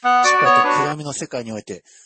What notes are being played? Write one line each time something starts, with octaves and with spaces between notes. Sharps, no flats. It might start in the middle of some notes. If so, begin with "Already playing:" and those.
B3 F#5
F#4 D5
D5
B3 C#5
D4 F#4 B4